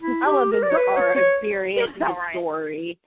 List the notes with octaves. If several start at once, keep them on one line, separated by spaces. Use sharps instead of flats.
E4
G4
A#4
D5
C#5
B4
C#5
C#5